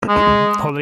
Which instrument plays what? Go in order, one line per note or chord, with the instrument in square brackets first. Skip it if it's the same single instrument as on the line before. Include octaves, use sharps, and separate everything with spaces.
[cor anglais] G#3